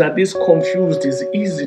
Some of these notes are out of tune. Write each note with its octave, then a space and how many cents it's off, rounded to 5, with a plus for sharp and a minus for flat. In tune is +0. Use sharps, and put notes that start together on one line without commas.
F#4 +20 C#5 +10